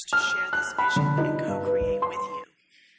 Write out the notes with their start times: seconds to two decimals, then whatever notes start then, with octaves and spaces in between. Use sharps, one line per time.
0.13 F6
0.53 F#6
0.78 B5
0.96 D3
1.18 D#4
1.48 G2
1.66 B4
2.02 C6